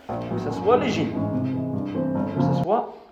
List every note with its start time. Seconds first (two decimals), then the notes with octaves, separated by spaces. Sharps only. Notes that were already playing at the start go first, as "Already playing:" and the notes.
0.09 A#1
0.29 A2 F#3 B3
0.50 F#2
0.70 D#3 G3
0.91 A1
1.12 G#2 E3 G#3 C#4
1.33 C3
1.53 E3 G#3
1.73 G2
1.94 E3 A3 C4
2.15 G1
2.35 F#2 C#3 F3 A#3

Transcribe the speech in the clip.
il faut que ça soit léger. Il faut que ça soit